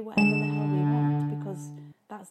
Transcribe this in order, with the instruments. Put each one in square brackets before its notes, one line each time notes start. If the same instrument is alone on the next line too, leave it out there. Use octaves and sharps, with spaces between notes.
[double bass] D3 [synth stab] G#3 E7